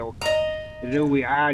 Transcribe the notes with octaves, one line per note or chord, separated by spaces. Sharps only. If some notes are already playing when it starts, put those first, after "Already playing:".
D#5 A#5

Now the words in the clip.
och Rui är